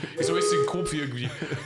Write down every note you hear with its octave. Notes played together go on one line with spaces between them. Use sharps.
B4
G4
G#4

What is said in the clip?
ist alles im Kopf irgendwie?